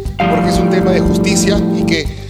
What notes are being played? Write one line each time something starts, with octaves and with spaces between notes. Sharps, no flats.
A2 F3 G3 F5